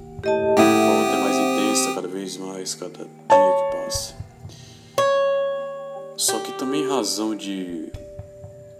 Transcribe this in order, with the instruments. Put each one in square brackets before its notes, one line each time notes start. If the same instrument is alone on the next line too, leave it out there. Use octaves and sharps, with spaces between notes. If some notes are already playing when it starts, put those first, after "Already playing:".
[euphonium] A2 [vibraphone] G4 D#5 A5
[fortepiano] A2 E4 [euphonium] A3 [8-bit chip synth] G4 D#6 [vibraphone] E5 F#5
[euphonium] C4
[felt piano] C#5 A5
[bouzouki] C#5
G4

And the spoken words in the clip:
forma até mais intensa cada vez mais, cada dia que passa. Só que também razão de,